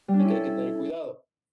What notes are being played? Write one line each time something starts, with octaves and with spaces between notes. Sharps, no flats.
G3
D4
C#4
E4
A4